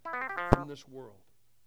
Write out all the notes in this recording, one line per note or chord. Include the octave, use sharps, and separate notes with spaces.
E4
B3
C4
G4
F3